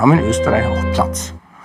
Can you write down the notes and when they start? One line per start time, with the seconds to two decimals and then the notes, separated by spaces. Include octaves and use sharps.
0.14 E2 G3 C5